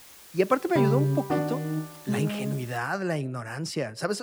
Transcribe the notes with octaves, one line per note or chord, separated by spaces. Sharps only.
C#3 G3
D#3 D4 F#4
G#3